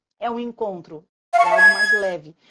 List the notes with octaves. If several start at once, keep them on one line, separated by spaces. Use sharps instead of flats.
F5
C#6
A5
E5
G#6